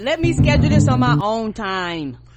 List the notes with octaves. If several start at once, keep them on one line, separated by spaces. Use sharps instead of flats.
C3
C2 G2 B2 D3
D#2 A#2
G#2 D3
B2
D3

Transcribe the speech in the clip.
Let me schedule this on my own time.